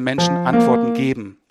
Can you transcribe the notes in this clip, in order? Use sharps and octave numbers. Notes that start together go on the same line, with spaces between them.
F3
A#3